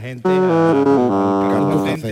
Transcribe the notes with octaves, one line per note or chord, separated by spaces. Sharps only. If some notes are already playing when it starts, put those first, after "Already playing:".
F#3
E3
C#3
C#3
B2
G2